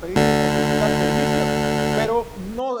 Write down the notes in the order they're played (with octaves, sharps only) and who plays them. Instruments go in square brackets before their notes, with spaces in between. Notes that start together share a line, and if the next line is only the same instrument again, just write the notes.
[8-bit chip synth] D2 D3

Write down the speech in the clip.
pedir o solicitar servicios, pero no